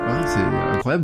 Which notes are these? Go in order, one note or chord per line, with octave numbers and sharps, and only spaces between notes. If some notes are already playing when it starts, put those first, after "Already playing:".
Already playing: A3 D4 F4
C4 D#4 G4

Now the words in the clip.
Hein, c'est incroyable.